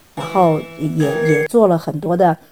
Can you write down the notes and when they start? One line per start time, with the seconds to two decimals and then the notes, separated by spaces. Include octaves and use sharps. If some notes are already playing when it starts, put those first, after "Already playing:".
0.17 E3 E4
1.00 D#3 E3 D#4 G#6
1.25 C7 C#7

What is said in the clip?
然后也也做了很多的，